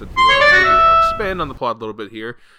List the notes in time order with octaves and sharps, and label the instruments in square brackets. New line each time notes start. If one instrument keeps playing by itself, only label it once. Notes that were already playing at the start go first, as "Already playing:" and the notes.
[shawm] C6
C#5
D5
F#4
E5